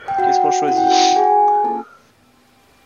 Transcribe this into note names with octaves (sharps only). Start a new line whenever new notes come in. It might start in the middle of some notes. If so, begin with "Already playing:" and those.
G5
F#4 F#5
C#4 E4 A4 F#5
G5
F#4 F#5
G#4 G#5
A#3 C#4 F4 A4 A5